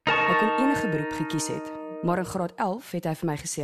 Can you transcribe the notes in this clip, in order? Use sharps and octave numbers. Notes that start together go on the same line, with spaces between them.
D#4 A#4 A5 C#6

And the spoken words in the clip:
Hy kon enige beroep gekies het, maar in graad 11 het hy vir my gesê